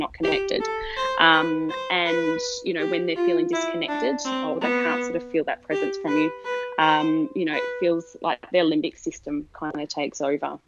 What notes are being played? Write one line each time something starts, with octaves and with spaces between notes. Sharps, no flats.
G4
A4
C5
B4
C5
B4
G4
F4
E4
D4
C4
B3
G4
B4
B4
C5
B4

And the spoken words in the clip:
not connected. Um, and, you know, when they're feeling disconnected or they can't sort of feel that presence from you, um, you know, it feels like their limbic system kind of takes over,